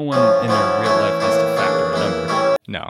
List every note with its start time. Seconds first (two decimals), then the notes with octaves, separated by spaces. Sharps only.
0.12 A2 F3 C#4
0.48 D3 F3 C#4 E4
0.84 E3 A3 C#4 E4
1.20 A2 E3 A#3 E4
1.57 C#3 E3 A#3 D4
1.93 E3 A#3 E4
2.28 A2 G3 C#4 E4